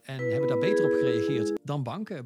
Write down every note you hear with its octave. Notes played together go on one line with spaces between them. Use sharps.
E4 B4
B3
E4 G#4
E4
E4
G#3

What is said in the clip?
en hebben daar beter op gereageerd dan banken.